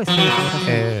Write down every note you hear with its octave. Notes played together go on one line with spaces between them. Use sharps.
F3
F#3
A#2
F#3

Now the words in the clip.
ez pediozu botatzen, Eh,